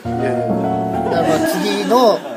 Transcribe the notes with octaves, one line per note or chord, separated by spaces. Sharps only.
A#2 F5
F#5
D#5 F5
D#5 F5
F#3 A3 C#4
E5 F#5
A#2 F5 G5
E5 F#5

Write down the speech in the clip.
いやいやいや。だからまあ次の